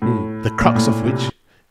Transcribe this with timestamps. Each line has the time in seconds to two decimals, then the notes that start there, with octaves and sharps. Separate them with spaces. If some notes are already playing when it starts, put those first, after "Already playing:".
0.02 A2
0.61 A#2
0.75 A2
0.90 A#2
1.05 C3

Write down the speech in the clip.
Mm. The crux of which